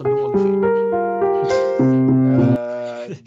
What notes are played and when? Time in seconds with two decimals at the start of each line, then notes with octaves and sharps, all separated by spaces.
0.05 G#4
0.34 G3
0.63 A#4
0.92 F4
1.21 G4
1.50 C5
1.79 C3
2.08 C3
2.37 A#2